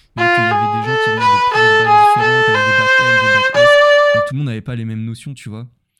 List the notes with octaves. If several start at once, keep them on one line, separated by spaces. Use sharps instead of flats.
F4
G#4
A4
B4
A4
G#4
A4
C5
D5